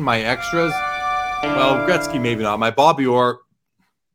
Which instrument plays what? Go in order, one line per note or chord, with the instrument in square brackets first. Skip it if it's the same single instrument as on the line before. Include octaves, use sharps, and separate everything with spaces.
[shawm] F5 [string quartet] D6
[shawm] D5 [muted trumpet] F#5
[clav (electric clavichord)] D3 [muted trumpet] E4 [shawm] F5